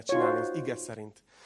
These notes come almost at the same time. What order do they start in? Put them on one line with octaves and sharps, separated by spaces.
C#5 F4 D#4 F#4 C5